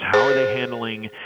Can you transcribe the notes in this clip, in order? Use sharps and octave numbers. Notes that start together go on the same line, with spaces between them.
G#4 C5